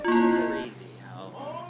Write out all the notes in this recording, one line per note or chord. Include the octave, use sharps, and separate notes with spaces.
A#3 E4 F4